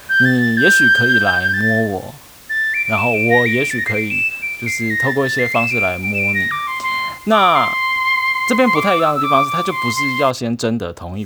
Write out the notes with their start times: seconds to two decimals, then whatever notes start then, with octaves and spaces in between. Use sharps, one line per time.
0.09 G6
0.25 A6
0.41 A6
0.57 G6
1.54 A6
2.50 A6
2.74 D7
2.86 D7
2.98 E7
3.14 D7
3.30 A#6
3.46 D7
3.70 A6
3.78 A#6
3.86 C7
3.94 D7
4.10 E7
4.42 D7
4.66 C7
4.90 A#6
5.07 A6
5.22 A6
5.39 C7
5.55 E7
5.71 D7
6.03 D7
6.14 E7
6.19 D7
6.35 A#6
6.51 D6
6.67 C6
6.83 C6
7.31 D6
7.55 C6
8.65 C6
8.75 D6
9.00 E6
9.15 E6
9.24 D6
9.48 D6
9.72 C6
9.96 C6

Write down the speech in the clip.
你也许可以来摸我，然后我也许可以就是透过一些方式来摸你。那这边不太一样的地方是，他就不是要先征得同意。